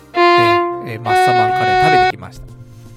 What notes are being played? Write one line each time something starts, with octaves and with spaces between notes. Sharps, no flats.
F4
F#4
F#4